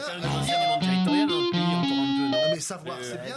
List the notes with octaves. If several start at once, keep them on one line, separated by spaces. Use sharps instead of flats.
C#2
F5
F#3
D4
F4
F3
C#4
D#5